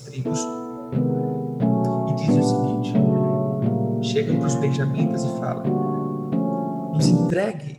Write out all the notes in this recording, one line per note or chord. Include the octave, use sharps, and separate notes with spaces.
B3 E4 A4
C3 D#3 G#3 B3
B2 F#3 A3 C#4
A#2 G3 B3 D4
C#3 F#3 A3
A#2 G3 A#3
F3 A#3 C#4 F4
F3 A3 C4 F4
D3 G3 A#3 D4 F#4
F3 A3 C#4
C3 E3 G3 A#3 D4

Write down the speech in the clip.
tribos, e dizem o seguinte: chegam para os benjamitas e falam: nos entregue